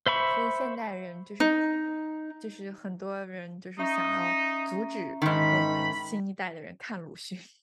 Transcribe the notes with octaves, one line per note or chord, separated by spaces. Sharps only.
C5 E5 B5 C#6
D#4
C#4 D#4 E5 A#5
G#2 D#3 B5